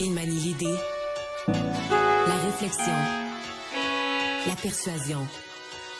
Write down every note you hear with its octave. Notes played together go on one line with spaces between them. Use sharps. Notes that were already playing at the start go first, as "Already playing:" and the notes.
D5
A1 B3
F#4 G#4
A#3 F4 G#4 G5 A5
C#4 B4